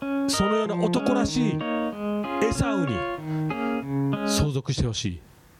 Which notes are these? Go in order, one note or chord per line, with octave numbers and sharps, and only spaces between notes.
C#4
A#4 D#5
F3
G#3 C#4
D#3
A#3 D#4 C#5
G#3
C#4 F4 G#4
C#4
F4 C#5
D#3
A#3 C#4 G#4
C#3
G#3 C#4